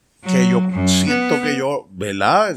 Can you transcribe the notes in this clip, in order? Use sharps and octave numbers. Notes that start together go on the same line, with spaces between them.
F#3
F#2
B3